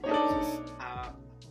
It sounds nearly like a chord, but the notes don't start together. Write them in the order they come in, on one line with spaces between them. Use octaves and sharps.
C#5 D#4 D4 A4 D5